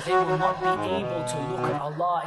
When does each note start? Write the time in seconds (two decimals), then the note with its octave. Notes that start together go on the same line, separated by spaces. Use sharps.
0.08 F#3 F#4
0.26 F#3 F#4
0.38 F#3 F#4
0.61 F#3 F#4
0.74 G#2 G#3
0.85 F#2 F#3
0.97 B2
1.60 D#3
1.67 D3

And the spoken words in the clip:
they will not be able to look at Allah